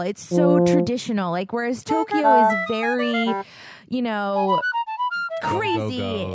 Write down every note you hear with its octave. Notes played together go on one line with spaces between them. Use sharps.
F3
A4
G#4
A3
E5
D#6
G#5
D5
F5
G3
G#5
B5
F#6
A#5
A5
B5
F6
E5
A#5
A5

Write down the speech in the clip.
It's so traditional. Like whereas Tokyo is very, you know, crazy go.